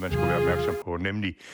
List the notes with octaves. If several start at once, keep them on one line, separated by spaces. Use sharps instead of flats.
E2 C3 F#3 F4 G#4